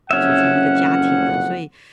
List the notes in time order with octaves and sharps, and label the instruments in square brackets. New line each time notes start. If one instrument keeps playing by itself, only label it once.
[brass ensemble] F#1 F2 F#5 [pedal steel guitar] C#4 E5